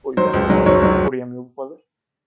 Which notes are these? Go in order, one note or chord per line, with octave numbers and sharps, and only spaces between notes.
F#3 C5
C#2
F#3
F#3 C#5
F#3